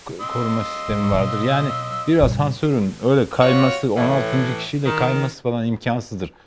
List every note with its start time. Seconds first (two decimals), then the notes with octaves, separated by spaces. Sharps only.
0.21 D#5 C6 E6
0.88 G#2
1.11 B2 F#3
2.20 G2 B2
3.42 F4 F#4 C#5
3.97 A2 E3
4.86 D#3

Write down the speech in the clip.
koruma sistemi vardır. Yani bir asansörün öyle kayması, 16. kişiyle kayması falan imkansızdır.